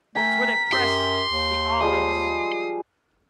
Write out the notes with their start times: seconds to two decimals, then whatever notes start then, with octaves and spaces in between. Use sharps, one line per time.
0.15 A3 A#4 G5 G#5 B6
0.72 F#2 G4 C6 D#6 E6
1.30 D#2
1.81 F3 G3 G#3 D#6 C7